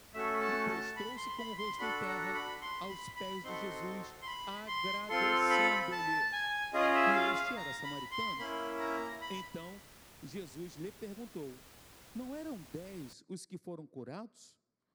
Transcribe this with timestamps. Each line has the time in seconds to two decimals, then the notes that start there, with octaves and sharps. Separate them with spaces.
0.14 A3 C#4 F#4 A4 E5
0.41 A5
0.69 A5
0.96 B5
1.17 C6
1.38 B5
1.58 C6
1.79 D4 F#4 A4 B5
2.07 A#5
2.34 B5
2.62 C6
2.88 B5
3.16 B5
3.43 C4 D#4 F#4 A4 C6
4.22 C6
4.26 B5
4.68 C6
5.09 C4 F4 A4 C6
5.50 B5
5.92 A5
6.33 G#5
6.74 C#4 F4 G#4 D#5
6.94 E5
7.15 F5
7.36 F5
7.57 A#5
7.84 B5
8.11 C6
8.39 A#3 C#4 E4 B5
8.80 A#5
9.21 B5